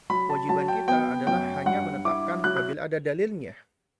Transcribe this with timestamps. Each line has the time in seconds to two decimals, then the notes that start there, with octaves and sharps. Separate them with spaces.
0.10 F#3 B5
0.30 A5
0.49 F#3 A5
0.68 G5
0.88 B3 G5
1.27 F#2 G5
1.66 G2 F#5
2.05 E4 D6
2.44 F#3 F#6
2.57 F#6